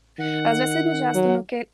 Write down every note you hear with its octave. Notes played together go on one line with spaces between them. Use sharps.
D#3 F#5
F#3